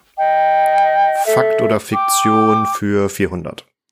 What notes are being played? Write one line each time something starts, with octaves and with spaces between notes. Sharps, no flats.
D#5 G5
A4 E5
G5 D6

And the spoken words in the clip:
Fakt oder Fiktion für 400.